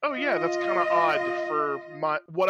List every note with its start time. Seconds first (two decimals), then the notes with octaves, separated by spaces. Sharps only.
0.11 F4 D#5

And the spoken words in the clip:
oh yeah, that's kind of odd for my what